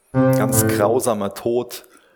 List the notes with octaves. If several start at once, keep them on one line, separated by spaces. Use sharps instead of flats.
C3
A2